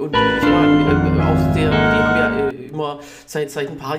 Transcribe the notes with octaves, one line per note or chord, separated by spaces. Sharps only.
A1 A#4 B4 A5 B5
G#1 G2 D4 F4 A4 C6
F2 F#5
F4 E5 G#5
G#3 A#3 A4 A#4 F#5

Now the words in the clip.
Und ich mag äh, auch der, die haben ja äh, immer, seit, seit ein paar